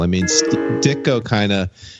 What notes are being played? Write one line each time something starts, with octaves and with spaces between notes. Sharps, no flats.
D#4
A#4
E4
G#4
C#4